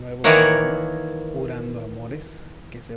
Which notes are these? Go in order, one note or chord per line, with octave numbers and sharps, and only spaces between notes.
D#3 E3 A#3 A#4 C#5 F#5